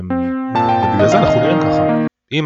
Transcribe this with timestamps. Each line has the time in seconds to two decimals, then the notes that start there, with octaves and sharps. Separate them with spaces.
0.10 C4
0.55 A#2 A5
0.69 G5
0.83 A5
0.99 D#3 D#5
1.12 F5
1.25 D#5
1.44 D#3
1.89 A#3